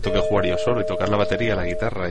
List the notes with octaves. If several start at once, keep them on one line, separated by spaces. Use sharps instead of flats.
A4 D#5